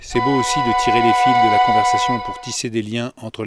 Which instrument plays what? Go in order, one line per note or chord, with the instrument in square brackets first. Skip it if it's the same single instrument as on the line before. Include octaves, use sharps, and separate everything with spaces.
[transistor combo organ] B4 [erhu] F#5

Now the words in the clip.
C'est beau aussi de tirer les fils de la conversation pour tisser des liens entre